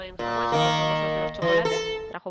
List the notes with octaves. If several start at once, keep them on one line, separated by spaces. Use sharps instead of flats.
A#2
D#3 A#3
E3
A4